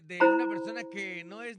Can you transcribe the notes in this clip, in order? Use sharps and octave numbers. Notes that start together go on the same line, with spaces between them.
E4 C5 A#5 B5